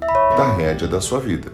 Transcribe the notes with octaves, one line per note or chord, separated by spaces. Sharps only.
E5
B5
C#5